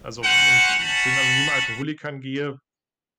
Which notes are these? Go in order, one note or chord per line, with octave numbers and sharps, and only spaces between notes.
C#4 F#4 C5 F#5
C#4 F#4 A5 B5